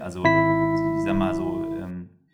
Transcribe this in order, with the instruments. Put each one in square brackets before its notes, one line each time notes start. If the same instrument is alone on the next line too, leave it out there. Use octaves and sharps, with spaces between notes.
[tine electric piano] G#1 E4 B6